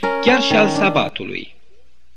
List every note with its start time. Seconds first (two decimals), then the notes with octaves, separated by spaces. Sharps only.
0.03 C#4 A#4
0.27 C#4
0.50 D#3
0.75 D4